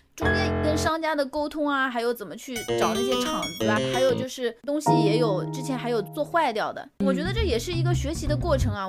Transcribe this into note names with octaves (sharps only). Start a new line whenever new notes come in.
F1 G#6
F#5
A#2
A3
G4
B3
D#4
C#6
A2
C3
F#4
A1
D#3 E4 G#4 F5 A#5
B2
D#2
E1
C3
C#2
D#1
B2
C2
G2